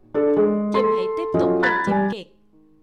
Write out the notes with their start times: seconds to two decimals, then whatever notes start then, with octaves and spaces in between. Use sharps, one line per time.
0.14 D4 A4
0.37 G#3
0.74 A4 C6
1.34 F#3 C#4 F4 A4 D#5
1.62 A#5 B5 F#6 G#6 A6 B6
1.87 G3 G#5